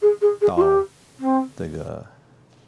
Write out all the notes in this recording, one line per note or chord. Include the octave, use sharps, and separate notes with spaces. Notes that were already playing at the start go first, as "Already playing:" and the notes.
G#4
G#4
G#4
F4
G4
C4